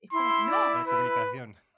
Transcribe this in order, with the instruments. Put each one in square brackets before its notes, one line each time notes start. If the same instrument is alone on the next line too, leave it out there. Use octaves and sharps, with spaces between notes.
[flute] E4 [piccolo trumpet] C6
[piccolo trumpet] D5
B4